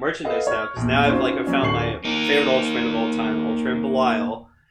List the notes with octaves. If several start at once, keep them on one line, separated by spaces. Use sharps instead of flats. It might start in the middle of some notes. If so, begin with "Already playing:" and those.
A4 B4 D#5 F5 F#5
C#5 F6
A#1 E2
C4 C#4 D#4 F4 F#4 C5
F#3 C#4
D1 D3 D4 C#6 C7 F#7
A#3 D#4